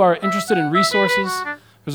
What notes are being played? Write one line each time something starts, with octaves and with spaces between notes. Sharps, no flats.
E5
F#5
E5
B4
B4
F#4
D4